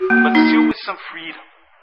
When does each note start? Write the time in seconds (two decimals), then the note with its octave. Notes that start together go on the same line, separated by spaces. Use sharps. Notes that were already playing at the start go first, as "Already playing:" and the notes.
Already playing: F#4
0.10 A#3
0.35 D#4